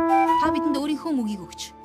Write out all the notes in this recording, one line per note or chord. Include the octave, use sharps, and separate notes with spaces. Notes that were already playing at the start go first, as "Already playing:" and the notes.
Already playing: E4
G5
B5
E4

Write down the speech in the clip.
Та бидэнд өөрийнхөө үгийг өгч